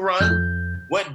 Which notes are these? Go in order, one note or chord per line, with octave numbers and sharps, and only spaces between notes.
F2 G6